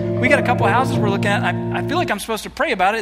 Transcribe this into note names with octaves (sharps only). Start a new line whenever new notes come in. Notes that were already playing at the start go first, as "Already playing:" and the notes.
Already playing: A2 F3 D5
D5
A2 F3 D#5
F5
A#2 F3 A#4
A#2 F3